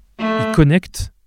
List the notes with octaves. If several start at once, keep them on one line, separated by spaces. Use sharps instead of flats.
A3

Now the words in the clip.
il connecte